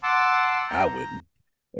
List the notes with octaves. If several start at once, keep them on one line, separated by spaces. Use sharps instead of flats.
F#5 A5 C6 D6 E6
A#5 G6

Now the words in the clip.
I wouldn't.